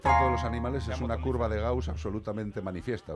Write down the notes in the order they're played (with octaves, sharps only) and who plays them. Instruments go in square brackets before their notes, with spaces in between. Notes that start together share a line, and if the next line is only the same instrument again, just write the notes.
[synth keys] D#2 [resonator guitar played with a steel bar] C#5 F5 [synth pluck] G#5 A#5 C6